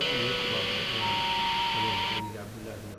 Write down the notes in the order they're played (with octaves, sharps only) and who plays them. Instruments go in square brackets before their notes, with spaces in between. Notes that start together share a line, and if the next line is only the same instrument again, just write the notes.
[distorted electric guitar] F#3 G3 [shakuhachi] B4
[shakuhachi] A#5